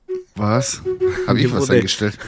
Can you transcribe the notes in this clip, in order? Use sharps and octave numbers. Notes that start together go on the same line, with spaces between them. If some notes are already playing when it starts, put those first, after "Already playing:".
F#4
C#5
F#4
F#4
F#4